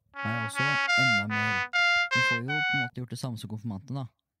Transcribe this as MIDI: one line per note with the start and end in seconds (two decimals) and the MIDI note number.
0.16 0.47 61
0.55 0.87 61
0.88 1.21 77
1.31 1.63 59
1.74 2.03 77
2.11 2.36 72
2.49 2.84 78